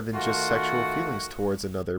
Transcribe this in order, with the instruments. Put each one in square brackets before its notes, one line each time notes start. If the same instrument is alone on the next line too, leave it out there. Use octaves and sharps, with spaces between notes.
[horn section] D#3 A3 F4 F#4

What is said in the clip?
than just sexual feelings towards another